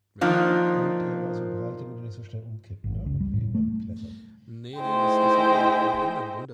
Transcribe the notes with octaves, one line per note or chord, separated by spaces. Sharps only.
D#3 F3 A#3 D4
G#1
C#2
G3
A2
A3
A3 D#4 E4 G#4 C5 G5